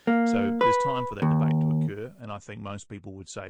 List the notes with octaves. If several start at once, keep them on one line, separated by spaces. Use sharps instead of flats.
A#3
B4
D#2